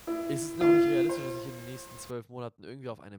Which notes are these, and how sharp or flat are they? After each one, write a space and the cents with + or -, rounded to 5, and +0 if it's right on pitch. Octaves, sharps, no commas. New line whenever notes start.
E4 +20
F4 -40
C5 +35